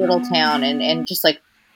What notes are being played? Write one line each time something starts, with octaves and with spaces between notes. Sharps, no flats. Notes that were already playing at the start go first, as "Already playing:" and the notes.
Already playing: B3
A#3
B3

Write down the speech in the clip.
little town and and just like